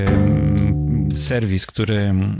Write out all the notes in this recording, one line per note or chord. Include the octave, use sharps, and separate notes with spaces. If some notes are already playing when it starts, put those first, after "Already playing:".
D2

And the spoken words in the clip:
serwis, który